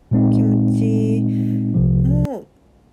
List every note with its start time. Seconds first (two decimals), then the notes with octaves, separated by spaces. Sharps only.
0.11 A#2 G#3 C4 D#4
1.74 C2 C3 F3